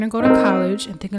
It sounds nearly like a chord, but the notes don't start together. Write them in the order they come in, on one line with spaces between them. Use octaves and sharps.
D#4 C4 A#4